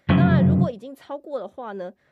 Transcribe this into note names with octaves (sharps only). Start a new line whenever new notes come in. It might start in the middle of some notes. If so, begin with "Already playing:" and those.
F1 F#2 C#3 E3